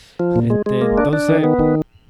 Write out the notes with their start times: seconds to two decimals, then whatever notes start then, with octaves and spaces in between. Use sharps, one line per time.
0.20 F3
0.36 A#2
0.50 G#3
0.66 G#3
0.81 A#3
0.98 D4
1.13 D4
1.29 D#3
1.44 B3
1.59 D#3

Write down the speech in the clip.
Este, entonces,